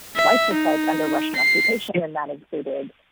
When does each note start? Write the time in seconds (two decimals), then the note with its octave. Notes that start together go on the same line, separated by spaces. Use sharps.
0.16 E5
0.53 D#4
1.35 C7